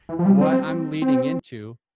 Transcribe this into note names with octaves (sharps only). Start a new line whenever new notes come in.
E3
F3
G3
C4
C4